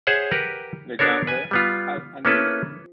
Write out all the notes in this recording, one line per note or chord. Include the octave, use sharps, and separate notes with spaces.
G#4 C5 C#5 E5 F#5
G4 A#4 B4 F#5
B3 D4 A4 A#4 C#5
B4 G#5
G3 B3 F4
A#3 B3 C#4 E4 A4 B4